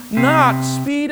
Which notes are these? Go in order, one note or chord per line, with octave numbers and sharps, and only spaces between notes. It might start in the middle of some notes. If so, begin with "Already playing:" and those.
C3